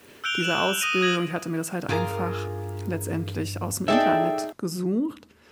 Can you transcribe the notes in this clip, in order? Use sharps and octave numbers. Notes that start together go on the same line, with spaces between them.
E6 F#6 G6 D7 F7 G7
F#6 E7 F#7
D#6 A#6 D#7
D#6 G#6 A#6 F#7
G2 F4 G#4 A#4 D6
D#4 G#4 A4 D5 E5 G5 D6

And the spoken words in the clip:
Diese Ausbildung, ich hatte mir das halt einfach letztendlich aus dem Internet gesucht.